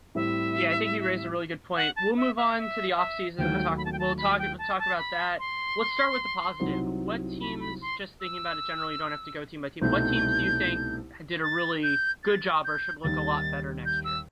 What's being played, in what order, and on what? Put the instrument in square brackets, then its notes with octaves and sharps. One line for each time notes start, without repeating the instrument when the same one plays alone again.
[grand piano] A2 G3 C4 E4 [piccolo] E5
[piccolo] F#5
A5
E5
E5
E5
E5
[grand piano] D#2 D#3 F#3 A3 [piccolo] G5
[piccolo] B5
A5
G5
A5
B5
G5
A5
A5
B5
C6
[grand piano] C2 C3 F#3 C4 D#4
[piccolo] B5
B5
C6
E6
[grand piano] C2 B2 A3 C4 D#4 [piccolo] G6
[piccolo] A6
G6
A6
G6
[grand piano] D#2 D#3 G3 D#4 [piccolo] A6
[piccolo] G6
E6